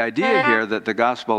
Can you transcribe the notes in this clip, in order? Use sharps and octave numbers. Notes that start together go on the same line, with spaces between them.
C4
C4
D4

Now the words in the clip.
idea here that the Gospel